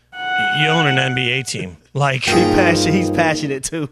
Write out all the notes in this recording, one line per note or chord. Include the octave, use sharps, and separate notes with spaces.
F#5
G2 F3 A#3 D#4 F4 G#4 G5